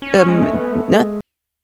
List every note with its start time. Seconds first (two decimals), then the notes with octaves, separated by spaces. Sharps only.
0.02 C#4
0.28 G#3
0.42 A3
0.55 B3
0.72 A3
0.90 G#3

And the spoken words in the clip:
ähm, ne?